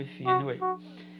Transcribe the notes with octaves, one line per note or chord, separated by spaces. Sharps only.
F#4
F#4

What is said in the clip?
enfim, anyway.